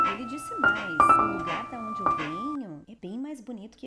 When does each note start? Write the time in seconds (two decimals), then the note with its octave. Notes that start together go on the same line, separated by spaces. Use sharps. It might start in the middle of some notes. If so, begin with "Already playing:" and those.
Already playing: E6
0.64 F6
1.00 D6
1.09 E6
1.19 D6
2.06 D6